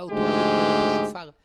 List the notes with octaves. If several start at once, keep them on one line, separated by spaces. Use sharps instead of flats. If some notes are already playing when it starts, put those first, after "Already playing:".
D2 G#2 G#3 G4